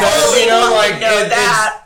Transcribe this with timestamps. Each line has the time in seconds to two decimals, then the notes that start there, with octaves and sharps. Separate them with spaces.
0.14 D4
0.23 A#4
0.33 B4
0.42 A#4
0.51 F#4